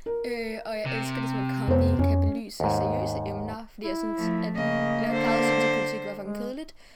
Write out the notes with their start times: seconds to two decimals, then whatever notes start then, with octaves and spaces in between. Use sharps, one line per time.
0.06 A#4
0.86 C3
1.68 F2 B3 C5
1.99 F2 C#4
2.60 D#2 G#2
3.84 E4
4.16 F3 A3
4.54 C#3 A#3 D#5
5.09 D3 C5
6.21 G#3